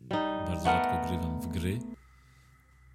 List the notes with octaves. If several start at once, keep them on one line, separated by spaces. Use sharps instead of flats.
G3 D#4
A3 B3 A#4